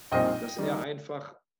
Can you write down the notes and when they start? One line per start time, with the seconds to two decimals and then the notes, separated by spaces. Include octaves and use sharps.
0.12 A#1 A#2 G3 C4 D#4 D#5 G5
0.58 D#3 G3